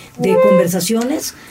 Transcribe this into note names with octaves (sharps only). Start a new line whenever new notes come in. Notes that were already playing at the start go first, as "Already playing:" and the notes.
B3
A4
C5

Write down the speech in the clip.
de conversaciones,